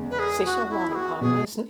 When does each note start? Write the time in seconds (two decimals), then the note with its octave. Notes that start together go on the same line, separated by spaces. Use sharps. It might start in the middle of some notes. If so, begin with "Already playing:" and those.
Already playing: E2 C#3 G#3
0.10 B4
0.19 G#4
0.45 F#4
0.70 E4
0.90 G#4
0.95 F#4
1.21 B2 B3 G#4